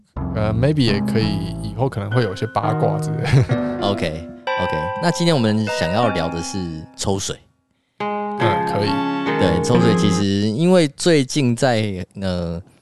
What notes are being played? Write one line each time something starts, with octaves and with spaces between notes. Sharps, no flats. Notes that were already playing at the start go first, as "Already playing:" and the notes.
C2 F2
C3 G#3
A1 E3
C4 F#6 G7
D#3 D#4 F#4 C6
G1 D2 B3 D5
E4 F4
C5 G5 A5 B5
B4 D#5 A#5
C4 G#5
G#3
C#3 F3
C#4 A5
D#3 G#3 F#4
F3 C4 G#4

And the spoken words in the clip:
呃，maybe 也可以，以后可能会有些八卦之类。OK。OK，那今天我们想要聊的是抽水。嗯，可以。对，抽水其实因为最近在呃，